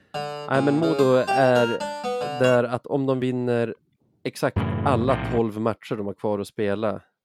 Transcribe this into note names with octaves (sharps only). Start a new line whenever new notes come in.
D3
A#2
C#3
C5
G4
A#4
D4
B3
D3
C#5
F#2 A2 C#3 E3
A#1 A2 C3